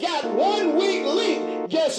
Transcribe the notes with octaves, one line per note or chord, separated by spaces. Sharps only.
A#3 D#4 F4 F#4 A4